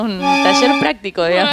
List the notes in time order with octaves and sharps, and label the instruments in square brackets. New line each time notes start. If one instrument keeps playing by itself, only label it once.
[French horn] C#4 [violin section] G#5 A5 D6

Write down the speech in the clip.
un taller práctico, digamos.